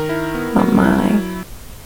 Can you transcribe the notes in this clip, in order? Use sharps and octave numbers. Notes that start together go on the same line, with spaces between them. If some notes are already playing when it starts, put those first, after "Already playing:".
Already playing: D#3 A#4
E4
B3
F#3
E4
F#3